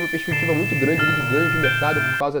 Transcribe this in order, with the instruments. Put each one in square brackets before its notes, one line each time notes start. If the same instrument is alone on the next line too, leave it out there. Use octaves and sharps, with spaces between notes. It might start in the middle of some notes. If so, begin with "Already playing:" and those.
Already playing: [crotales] A6 D7 G7
[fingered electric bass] A#2 D3 [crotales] A6 C7 E7
[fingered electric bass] A2 C3 [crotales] F6 A6 E7
[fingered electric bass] G2 A#2
A#2 D3
[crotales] G6 D7 G7
[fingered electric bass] A2 C3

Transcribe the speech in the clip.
uma perspectiva muito grande ali de ganho de mercado por causa